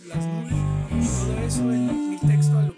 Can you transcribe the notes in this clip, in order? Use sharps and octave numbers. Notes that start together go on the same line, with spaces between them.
E3
G1
D#1
B1
G1
B2
D4
D3